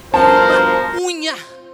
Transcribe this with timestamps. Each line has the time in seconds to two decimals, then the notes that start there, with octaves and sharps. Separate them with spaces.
0.14 G2 B2 F3 A#4 C5 A5